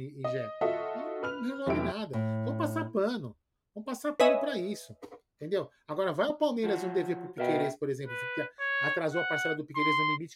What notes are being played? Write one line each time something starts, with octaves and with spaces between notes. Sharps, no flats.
D#5
F4 F#4 A4 D#5 E5
B4 F6 F7
F1 E3 F#3 E4 G4 D7
A2
B4 C#5 D#5 E5 G#5
F3 F#4
B2 A#4 E5 G5
B4
C#5
F#5
C6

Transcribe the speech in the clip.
e, Gé. E não resolve nada. Vamos passar pano. Vamos passar pano para isso. Entendeu? Agora, vai o Palmeiras um dever pro Piqueires, por exemplo, que atrasou a parcela do Piqueires no limite